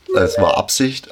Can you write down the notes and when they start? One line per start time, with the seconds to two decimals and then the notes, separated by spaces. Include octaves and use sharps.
0.08 F#4
0.17 C#5
0.25 A#4
0.33 D5